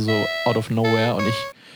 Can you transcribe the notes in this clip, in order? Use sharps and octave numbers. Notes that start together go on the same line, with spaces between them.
E5
A4
C#5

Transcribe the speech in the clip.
so out of nowhere. Und ich,